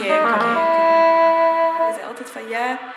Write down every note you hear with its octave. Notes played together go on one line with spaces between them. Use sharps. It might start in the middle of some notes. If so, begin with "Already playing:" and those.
D#4
A#3
G#3
A#3
E4
E4